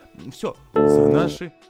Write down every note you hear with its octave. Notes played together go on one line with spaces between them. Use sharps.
D2 A4